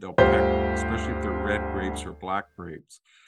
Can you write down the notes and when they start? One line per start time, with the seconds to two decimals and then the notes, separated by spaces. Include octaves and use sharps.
0.18 D2 G2 F4 G4 C5 G6